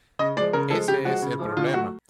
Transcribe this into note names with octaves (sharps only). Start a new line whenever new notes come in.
C#3 D#5
F3 G#3 D5
C#3 A#4
F3 G#3 A4
C#3 G4
F3 G#3 F#4
C#3
F3 G#3
D3 F4
F#3 A3 F#4